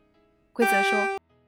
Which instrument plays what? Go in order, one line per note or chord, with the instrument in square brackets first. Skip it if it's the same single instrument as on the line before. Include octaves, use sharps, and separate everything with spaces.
[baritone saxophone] G4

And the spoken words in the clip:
规则说，